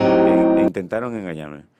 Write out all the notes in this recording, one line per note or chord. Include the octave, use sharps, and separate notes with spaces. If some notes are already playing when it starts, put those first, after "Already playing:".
Already playing: A2 F#3 C4 D#4 G4